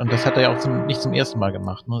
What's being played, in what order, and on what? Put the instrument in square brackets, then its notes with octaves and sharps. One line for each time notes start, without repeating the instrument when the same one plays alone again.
[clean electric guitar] B1 E4 G4 A4 D#5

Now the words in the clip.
Und das hat er ja auch zum, nicht zum ersten Mal gemacht, ne?